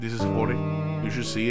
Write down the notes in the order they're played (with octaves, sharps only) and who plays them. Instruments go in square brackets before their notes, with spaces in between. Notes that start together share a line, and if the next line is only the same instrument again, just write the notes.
[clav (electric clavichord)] G2 D4 [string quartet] D#3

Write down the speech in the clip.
This is 40? You should see